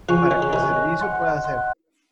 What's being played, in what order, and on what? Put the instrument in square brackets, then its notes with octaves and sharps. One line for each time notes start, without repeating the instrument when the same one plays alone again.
[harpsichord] C#3 F3 [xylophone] G#5 C#6 F#6
[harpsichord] D#3 [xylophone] C#5
[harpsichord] C#3
[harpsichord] C3 D#3 [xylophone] G#5 C#6 F#6
[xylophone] D#5
F#5 C6 F#6
D#5
F#5 C6 F#6